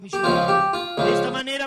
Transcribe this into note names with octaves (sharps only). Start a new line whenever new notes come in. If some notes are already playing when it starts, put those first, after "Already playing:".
G4
C#2 C#3 F3 F4
G4
F4
C#2 C#3 F3